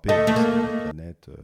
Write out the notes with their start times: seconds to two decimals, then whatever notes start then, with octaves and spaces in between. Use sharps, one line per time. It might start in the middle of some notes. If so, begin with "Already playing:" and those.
0.08 A3 D#5
0.27 A3
0.36 A#3